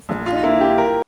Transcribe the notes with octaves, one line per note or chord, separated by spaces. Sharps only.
A#1
F4
A#3 E4
G4
A#4